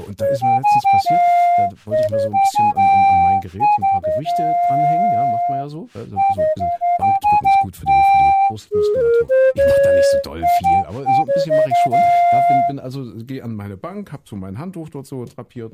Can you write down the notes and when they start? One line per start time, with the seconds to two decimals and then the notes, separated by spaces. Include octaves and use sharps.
0.20 C#5
0.42 G5
0.64 G#5
0.85 G5
1.06 F5
1.91 D#5
2.12 C#5
2.33 G5
2.55 G#5
2.77 G5
3.61 G#5
3.82 G5
4.03 D#5
4.26 F5
6.17 G5
6.38 D#5
6.60 F5
6.81 F5
7.02 G5
7.24 G#5
7.45 G5
7.87 G5
8.72 G#4
8.95 C5
9.01 A#4
9.29 C5
9.58 C#5
10.43 F5
10.64 G5
11.06 G5
11.28 C#5
11.50 D#5
11.71 F5
11.92 F5